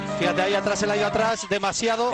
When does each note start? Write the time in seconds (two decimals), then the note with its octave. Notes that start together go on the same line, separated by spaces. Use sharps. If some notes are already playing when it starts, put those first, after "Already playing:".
Already playing: D2 G3
0.09 D#5
0.22 D3 D5
0.36 D#5
0.52 G3 D#5
0.82 D3
0.96 F5
1.05 D#5
1.11 G3 F5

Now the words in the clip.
Fíjate, ahí atrás se le ha ido atrás demasiado.